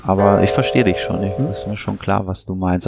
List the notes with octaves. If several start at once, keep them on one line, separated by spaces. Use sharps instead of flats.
G#4 A#4 C5 D5 E5 F#5